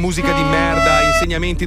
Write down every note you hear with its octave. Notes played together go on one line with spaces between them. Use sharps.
C#4
E5